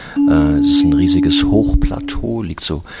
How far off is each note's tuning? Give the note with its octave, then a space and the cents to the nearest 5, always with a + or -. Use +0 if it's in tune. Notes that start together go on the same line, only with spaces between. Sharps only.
D4 -45